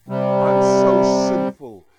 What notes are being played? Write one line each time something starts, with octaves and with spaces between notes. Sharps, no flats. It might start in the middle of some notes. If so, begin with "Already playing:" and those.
C3 G3